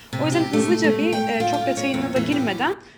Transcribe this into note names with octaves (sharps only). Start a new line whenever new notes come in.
C3
G4
A3
A3
G5
F4
F4
C#5
E2
E3
G4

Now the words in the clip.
O yüzden hızlıca bir çok detayına da girmeden